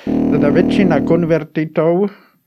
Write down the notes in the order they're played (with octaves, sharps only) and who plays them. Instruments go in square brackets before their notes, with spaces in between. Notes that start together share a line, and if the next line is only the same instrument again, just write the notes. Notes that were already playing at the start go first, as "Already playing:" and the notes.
[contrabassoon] D#1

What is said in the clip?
teda väčšina konvertitov